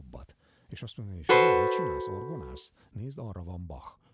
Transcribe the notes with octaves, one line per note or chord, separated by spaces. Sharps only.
F#4 A4 B4 C5